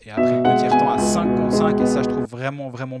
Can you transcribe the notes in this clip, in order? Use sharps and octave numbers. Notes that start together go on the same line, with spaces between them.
B2 E5
G#3 F#5
B3 G#5
C#2
B2
G#3
B3